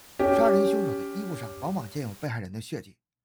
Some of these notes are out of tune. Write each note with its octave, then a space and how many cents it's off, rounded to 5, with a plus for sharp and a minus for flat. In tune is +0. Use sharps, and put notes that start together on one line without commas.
C#4 +20 G4 +0